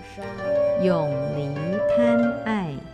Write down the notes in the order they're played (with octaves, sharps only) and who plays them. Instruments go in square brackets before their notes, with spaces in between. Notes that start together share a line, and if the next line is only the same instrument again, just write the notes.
[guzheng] A#2 A#5
D5
C#4
C#5
G3
E4
A#2
C#4
G3 C#5
D5
E4
E5
A#2
F5
C#4 F5 G5